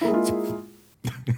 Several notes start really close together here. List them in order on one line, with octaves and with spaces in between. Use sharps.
E4 A#3 G#4 G#3 F4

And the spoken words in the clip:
Типа,